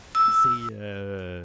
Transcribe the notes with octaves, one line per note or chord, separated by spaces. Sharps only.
E6